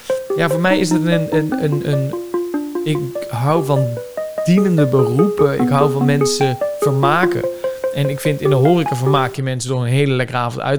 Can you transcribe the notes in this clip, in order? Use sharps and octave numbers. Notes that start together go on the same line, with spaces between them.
C5
G4
C5
D#4
D#4
D5
D#4
C4
F4
D5
F4
F4
D4
F4
F4
D5
G#5
G4
D5
B4
D#5
D#5
G#4
D5
G#4
G#4
G#4
B3
G#4
B3
G#4
G5
D5
G#4
F4
F4
C5
C5
C5
C5
C5
G4
F5
G#5
G4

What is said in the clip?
ja, voor mij is het een, een, een, een ik hou van dienende beroepen, ik hou van mensen vermaken. En ik vind in de horeca vermaak je mensen door een hele lekkere avond uit